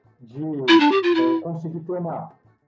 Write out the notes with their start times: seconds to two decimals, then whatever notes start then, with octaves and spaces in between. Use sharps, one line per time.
0.68 E4
0.80 D4
0.91 G4
1.03 F4
1.15 E4